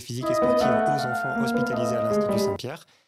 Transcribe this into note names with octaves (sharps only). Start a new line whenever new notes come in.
E4 D#5
B3
A3 F#5
F5
A#3
B3
A3 D#5
G#3
G3